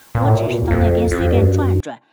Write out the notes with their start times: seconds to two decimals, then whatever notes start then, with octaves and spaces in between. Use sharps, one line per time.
0.15 A#2
0.24 A2
0.34 A#2
0.47 B2
0.55 A#2
0.62 E2
0.71 F2
1.11 F2
1.32 G2
1.43 F#2